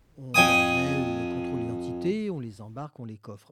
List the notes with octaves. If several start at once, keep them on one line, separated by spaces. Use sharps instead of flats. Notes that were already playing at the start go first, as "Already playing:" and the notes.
F2 G5 G#5 D#6